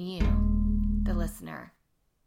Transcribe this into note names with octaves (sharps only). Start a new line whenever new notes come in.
D#1 G#3